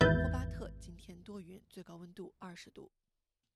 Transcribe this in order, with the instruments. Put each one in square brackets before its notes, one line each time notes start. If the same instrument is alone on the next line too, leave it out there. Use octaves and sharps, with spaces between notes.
[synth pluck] G#1 E2 B4 E5 G6 A6